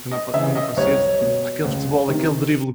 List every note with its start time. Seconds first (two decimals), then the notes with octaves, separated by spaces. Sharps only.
0.11 D#5
0.34 C#3 E5
0.37 E3
0.56 D#5
0.77 C2 C#5
1.21 B2
1.64 C#2
2.08 C3 D#3